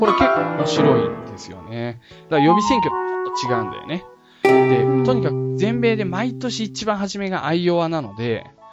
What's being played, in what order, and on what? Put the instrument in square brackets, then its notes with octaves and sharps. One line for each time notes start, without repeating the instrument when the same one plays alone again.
[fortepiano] F4 D#5 B5 C#6 D#6
G4 E5 F5 G5
E3 D4
D#3 D5
F2 A#2 D#3 E3 G#3 A3
A#2
[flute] G#5
C6
A#5
F#4
B5
F#4
[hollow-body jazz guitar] C3 G4